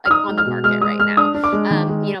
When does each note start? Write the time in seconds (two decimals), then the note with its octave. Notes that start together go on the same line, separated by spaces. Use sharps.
0.05 F6
0.10 D#4 D#6
0.28 G#3
0.38 F6
0.46 B2
0.64 G#3 F6
0.82 G#3 D#6
0.99 G#3 F6
1.17 D4 D#6
1.35 D4
1.44 D6
1.53 G#3
1.71 D#3
1.88 G#3